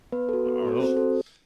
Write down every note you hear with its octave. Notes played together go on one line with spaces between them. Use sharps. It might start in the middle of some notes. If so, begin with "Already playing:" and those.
B3 B4
F#4 A4
B3
F#4 A4
C4 C5
F#4 A4